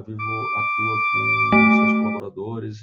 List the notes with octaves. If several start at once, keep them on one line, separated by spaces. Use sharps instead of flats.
D6
A3